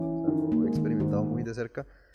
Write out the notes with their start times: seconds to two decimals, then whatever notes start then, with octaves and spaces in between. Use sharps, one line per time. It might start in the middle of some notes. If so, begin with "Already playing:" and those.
Already playing: E3 C#4
0.27 D#3
0.52 A#3
0.64 G#3
0.75 D#3
1.00 G#2 D#3